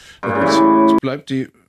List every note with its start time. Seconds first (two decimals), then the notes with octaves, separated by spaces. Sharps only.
0.23 G2
0.29 A#2
0.35 C#3
0.41 E3
0.48 A2